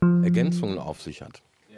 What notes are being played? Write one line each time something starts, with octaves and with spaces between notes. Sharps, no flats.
F3